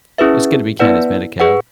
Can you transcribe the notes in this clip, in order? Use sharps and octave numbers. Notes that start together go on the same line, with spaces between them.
C#4 E4 G#4 B4 E5
B3 E4 B4 D5 F#5
G#4 B4 F#5